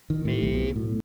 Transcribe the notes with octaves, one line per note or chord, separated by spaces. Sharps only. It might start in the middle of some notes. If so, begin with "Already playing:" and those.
D#3
A2
B1
B2
A2